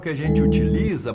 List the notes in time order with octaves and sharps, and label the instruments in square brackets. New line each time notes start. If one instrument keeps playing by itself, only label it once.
[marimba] D2 D#3 G3 G#3 E4 A4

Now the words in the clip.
que a gente utiliza